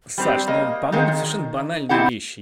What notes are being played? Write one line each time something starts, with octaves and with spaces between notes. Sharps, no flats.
G3 C4 G4
A#3 D#5
D#3 F#3 G#3 A#3 C4
D#3
G#2 C4 E4 G4 F#5